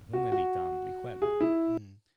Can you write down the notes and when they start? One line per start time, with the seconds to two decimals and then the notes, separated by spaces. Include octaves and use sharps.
0.13 F#4
0.32 F#4
1.22 G#4
1.41 E4